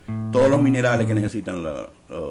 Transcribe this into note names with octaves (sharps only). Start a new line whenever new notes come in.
A2
B2
A2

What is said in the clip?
Todos los minerales que necesitan la-